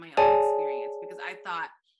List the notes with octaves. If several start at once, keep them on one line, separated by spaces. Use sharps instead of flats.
G#4 C#5 D5 G#5 A5